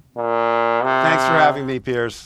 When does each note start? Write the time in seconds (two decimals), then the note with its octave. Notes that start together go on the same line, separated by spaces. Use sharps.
0.17 A#2
0.84 C3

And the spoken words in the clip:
Thanks for having me, Piers.